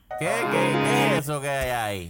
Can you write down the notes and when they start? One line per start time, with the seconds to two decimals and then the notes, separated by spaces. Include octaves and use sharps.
0.11 D#5 F#5
0.21 D#5
0.26 C#5 F5
0.42 C#3 G#3 D#4 F4 G#4
0.53 A#4 C#5
0.63 G#4 B4
0.74 F4 G#4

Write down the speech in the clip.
¿Qué, Ah, qué, qué oye. es eso que hay ahí?